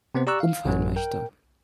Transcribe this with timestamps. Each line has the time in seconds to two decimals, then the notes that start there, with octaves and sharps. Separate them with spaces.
0.15 C3 B3 C4 C5
0.27 G4 D5 A#5 C#6 E6 F#6
0.40 F5
0.65 A1 F#2 F#3
0.96 A#4 G5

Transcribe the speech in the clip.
umfallen möchte.